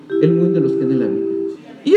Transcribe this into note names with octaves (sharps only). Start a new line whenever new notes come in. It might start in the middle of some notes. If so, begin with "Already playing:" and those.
E4 G4